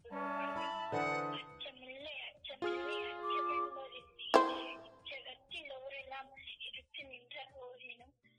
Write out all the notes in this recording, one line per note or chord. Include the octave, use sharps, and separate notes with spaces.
G3 C#4 E5 A5
E4 B5
D3 E3 B4 C5 F#5 D#6
F4 G#4 F6
D6
E4 C5